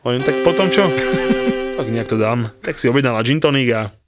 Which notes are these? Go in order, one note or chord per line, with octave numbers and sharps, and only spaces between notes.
C4 G4